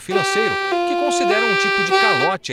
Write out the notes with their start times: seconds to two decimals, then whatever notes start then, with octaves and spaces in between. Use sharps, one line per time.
0.12 G4
0.72 F4
1.31 G4
1.91 G4